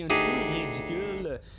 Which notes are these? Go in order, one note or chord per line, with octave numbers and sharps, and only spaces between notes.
D2 D4 D#4 G4 G#4 G#5